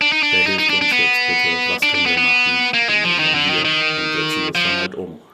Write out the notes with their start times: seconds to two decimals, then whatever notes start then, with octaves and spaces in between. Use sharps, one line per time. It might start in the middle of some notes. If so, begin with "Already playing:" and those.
0.01 D4
0.12 D#4
0.23 D4
0.46 D#4
0.58 D#4
0.70 D4
0.81 D4
0.92 B3
1.83 D4
1.94 D4
2.06 B3
2.17 B3
2.74 A#3
2.89 G#3
3.04 F3
3.19 D#3
3.34 D3
3.50 D#3
3.65 D#3
4.55 F3